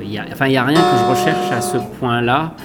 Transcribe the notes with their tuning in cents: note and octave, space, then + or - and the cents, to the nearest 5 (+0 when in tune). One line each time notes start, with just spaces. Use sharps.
G3 -10 F#4 -40 A4 -35